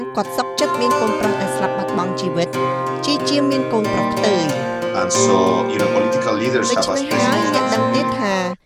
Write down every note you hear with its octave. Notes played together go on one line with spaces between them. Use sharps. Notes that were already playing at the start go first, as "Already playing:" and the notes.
Already playing: C3
F3
C3 F4
D4
F3 D4
D#4
C3 D4
D#3
C3
D#3
C3 F3
D#3
C3
D#3
A#2 G3
F3 G3
A#2 F3
F3
A#2 G3
F3
A#2 F3
F3
A#2
F3
A#2 G3
G#3
F3
C4
A#2
F3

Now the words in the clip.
គាត់សុកចិត្តមានកូនប្រុសដែលស្លាប់បាត់បង់ជីវិតជាជាមានកូនប្រុសខ្ទើយ and so you know political leaders have a special អ្នកដឹងទេថា